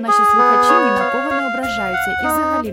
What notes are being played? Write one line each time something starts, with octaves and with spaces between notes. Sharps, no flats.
G#4
B3
C#5
F5
F5
F5
F#5
D#4